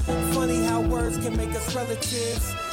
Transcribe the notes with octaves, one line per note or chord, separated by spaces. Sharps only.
A2 E3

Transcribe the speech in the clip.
Funny how words can make us relatives.